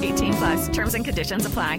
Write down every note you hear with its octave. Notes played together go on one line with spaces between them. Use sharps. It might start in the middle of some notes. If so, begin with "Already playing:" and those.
Already playing: E3 G3 C#4
F#4
E4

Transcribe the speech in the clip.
18 plus. Terms and conditions apply.